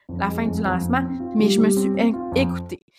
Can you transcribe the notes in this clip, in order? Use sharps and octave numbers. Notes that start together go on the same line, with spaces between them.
F2
G#3
F2
F2
C4
C4
F4
G3
G3
C4
C4
F4
F2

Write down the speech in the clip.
la fin du lancement, mais je me suis écoutée.